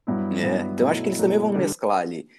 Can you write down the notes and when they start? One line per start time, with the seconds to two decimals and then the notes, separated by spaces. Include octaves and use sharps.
0.07 G2 F#3 B3 E4
0.43 G2 F#3 B3 E4
0.81 B2 F#3 A3 E4
1.17 B2 F#3 A3 E4
1.55 D3 G3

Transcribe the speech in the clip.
É, então acho que eles também vão mesclar ali.